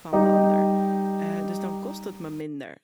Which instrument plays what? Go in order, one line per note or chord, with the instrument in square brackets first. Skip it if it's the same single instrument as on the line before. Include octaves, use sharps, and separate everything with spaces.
[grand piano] G3 D#4 G4